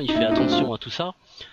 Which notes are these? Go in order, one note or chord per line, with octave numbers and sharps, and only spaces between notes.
D#4
A#2 E4
D#4
F#3 A3 C4 D4
F4